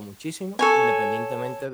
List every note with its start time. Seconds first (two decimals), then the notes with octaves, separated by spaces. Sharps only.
0.59 A4 C#5 G#5